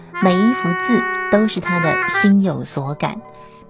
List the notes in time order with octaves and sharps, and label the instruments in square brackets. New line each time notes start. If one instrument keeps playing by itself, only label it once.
[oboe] F4
F#4
F4
F#4
F4
G4